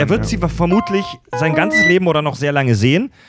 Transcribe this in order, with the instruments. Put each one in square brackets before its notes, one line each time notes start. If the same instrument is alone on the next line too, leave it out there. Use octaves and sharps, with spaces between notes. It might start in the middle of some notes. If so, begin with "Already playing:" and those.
[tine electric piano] A1
F5 C6
B4 G#5 B5
D#4 D#5
[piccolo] B6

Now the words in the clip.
er wird ja. sie vermutlich sein ganzes Leben oder noch sehr lange sehen,